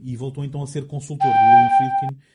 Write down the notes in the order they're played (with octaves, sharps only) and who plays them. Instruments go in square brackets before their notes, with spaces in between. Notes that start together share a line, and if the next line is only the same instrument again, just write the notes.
[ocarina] G5